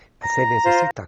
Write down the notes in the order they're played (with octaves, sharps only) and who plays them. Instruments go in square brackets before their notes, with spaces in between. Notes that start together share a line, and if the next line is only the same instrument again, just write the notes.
[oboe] A#5
[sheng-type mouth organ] F4 C5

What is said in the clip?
se necesita